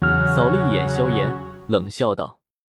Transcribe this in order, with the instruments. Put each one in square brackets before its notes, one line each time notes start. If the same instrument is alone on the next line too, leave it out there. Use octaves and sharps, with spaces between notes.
[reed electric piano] E2 F6 [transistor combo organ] C#3 F#3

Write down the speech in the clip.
扫了一眼萧炎，冷笑道